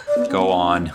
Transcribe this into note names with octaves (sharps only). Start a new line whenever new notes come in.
D5
B3
C#4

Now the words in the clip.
Go on.